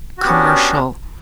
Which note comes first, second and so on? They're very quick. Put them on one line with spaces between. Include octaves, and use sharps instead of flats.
F#4 G4 B3 C#4 D4